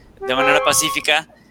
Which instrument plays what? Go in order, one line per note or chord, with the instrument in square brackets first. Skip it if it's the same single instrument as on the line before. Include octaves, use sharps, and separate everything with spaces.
[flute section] G4
G#4 C5 G5 E6
C#6